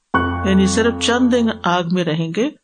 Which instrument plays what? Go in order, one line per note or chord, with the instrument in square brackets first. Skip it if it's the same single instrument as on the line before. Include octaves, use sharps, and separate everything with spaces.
[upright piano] F2 C#6 F#6